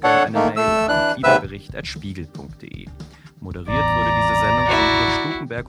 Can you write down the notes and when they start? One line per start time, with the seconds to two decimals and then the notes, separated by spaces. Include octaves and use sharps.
0.04 D4 A4 C#5 F#5
0.35 D#3 A3 A#3
0.56 A3 E6
0.89 E3 D4 F#6
1.24 D#2 G#2 C3 B4 E5 E6
3.68 A1 E2 D5 A#5
4.67 E4 F#4